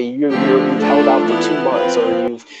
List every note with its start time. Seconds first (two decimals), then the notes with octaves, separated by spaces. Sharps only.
0.30 D3 F3 A3 G4
0.77 A3 D4 F4 A4
1.24 E3 B3 E4
1.71 F3 C4 F4 B4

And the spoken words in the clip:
you, you're, you've held out for two months or you've,